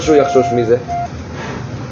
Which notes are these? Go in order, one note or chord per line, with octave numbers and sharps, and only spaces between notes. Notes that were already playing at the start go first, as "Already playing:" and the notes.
F5
F5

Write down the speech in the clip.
שהוא יחשוש מזה?